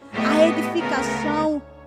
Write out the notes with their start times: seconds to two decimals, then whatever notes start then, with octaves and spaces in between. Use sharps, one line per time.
0.13 A2 A3 B3 G4 D#5
0.79 C#3 A3 B3 A#4